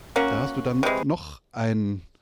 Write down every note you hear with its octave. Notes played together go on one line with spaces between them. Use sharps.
A#3 C#4 F#4
C3 E3 G#3